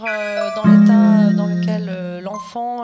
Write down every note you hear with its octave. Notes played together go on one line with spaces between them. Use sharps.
F#6 G#6 B6 D7 D#7
E5 D6
F3 G#3 A#6
C6